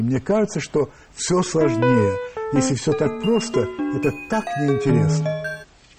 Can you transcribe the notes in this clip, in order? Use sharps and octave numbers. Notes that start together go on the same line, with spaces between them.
E4
B4
A4
C4
A4
A#3
F7
F#4
D4
D#7
G#6
F5
G#4
D#3
D#5
G6